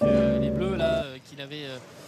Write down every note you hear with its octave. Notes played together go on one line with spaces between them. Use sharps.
D2 C#3 G3 B3 D5
E5